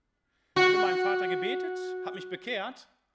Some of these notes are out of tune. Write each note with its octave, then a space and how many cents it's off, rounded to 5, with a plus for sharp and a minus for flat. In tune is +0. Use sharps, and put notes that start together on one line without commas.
F#4 -10